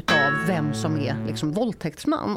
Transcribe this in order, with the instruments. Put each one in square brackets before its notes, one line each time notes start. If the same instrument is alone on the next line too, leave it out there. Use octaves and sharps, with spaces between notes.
[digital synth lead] A2 [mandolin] F#4 C#5 E6